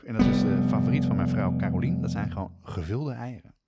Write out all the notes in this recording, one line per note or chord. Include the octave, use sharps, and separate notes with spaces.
F1 G3 B3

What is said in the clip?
En dat is de favoriet van mijn vrouw Carolien. Dat zijn gewoon gevulde eieren.